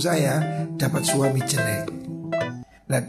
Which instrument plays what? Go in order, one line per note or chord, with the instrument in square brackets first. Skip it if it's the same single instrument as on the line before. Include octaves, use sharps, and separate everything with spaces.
[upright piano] G3
E3
[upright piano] G3 [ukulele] D5 F5
[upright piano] E3
E4
[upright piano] E3 [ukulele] A5
[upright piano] G3 [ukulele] E5 G5
[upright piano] G3 [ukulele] E5 G5
[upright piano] E4 [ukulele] D5 F5
[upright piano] E3 [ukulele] C5 E5
[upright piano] E3
C4
E3
E3
[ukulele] E5
[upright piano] B2 [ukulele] B4 D5